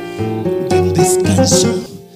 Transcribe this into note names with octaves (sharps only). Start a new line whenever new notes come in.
A2
F#3
F#2 F#4
D3 F#4
F#3
G2 D#4
C4
F#3 C4
A#3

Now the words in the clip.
en descanso,